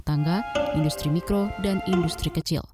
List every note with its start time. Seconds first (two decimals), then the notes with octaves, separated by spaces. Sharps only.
0.17 F5 G#5
0.55 D4
0.92 G4 C5
1.27 A3 F5
1.93 F4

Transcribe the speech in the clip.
tangga, industri mikro, dan industri kecil.